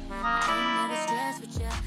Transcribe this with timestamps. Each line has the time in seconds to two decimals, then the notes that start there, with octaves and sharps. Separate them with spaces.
0.10 G3
0.23 A#3 A#5 D#6
0.48 E4 D5 B5
0.89 D#4
1.07 A#5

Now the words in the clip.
I ain't never stressed with you,